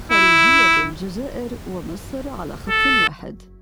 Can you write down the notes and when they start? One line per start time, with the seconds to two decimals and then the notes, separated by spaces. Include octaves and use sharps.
0.11 E4
2.69 A4